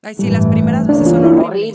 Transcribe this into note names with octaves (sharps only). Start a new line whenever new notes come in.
A1 G2 E3 G3 A3
C#2 C#3 E3 A#3 C#4 D4
F4
E4